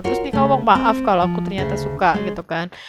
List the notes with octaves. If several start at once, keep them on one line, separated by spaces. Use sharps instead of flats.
F4 F#4 A#4 C#5
C#3 A3
C4
F3
D2 C#3 E5
C#3 G#3